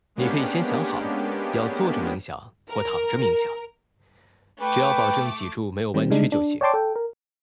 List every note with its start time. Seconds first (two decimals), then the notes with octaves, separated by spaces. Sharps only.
0.16 G#3 A#3 B3 C#4 D4 G4
2.70 A#4
4.61 A3 B4 G5 D6
5.94 D#3 G3 C4
6.10 C#3 G3 G#3 D4 D#4
6.32 D4
6.61 C#5 D5 G5 A5 C6 D6
6.74 A4 G5
6.96 A#4